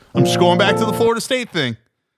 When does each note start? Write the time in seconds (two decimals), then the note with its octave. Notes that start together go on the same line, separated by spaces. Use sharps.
0.15 A#2 F3
0.67 A4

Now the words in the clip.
I'm just going back to the Florida State thing.